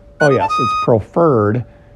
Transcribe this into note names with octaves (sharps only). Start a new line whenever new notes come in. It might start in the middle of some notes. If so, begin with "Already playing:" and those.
F#6
D#6
A5
D#6